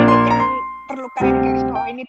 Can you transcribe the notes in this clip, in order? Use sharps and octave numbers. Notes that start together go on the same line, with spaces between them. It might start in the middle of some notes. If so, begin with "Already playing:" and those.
Already playing: A#1 A#2 A#3 D4
C6
A#5
C6
D2 C3 G3 C4
G5